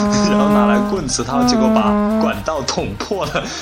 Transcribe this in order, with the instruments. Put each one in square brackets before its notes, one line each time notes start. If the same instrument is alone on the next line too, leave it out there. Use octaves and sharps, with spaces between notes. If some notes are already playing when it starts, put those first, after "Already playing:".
Already playing: [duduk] G#3
B3
A3
G#3
A3